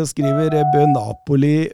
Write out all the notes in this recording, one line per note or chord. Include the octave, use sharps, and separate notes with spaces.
E5
F#5